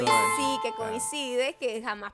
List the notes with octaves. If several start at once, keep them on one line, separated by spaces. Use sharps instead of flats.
A4 C6